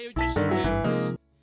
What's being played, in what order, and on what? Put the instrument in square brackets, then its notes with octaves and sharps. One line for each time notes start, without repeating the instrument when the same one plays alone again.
[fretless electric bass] B1 [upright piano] E4 A5 B6
[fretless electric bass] G2 [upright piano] D3 D#3
[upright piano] F#3 E4
[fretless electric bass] G#1 G2 [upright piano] E3
[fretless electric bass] C3 F3 [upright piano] G#3 A#3 D#4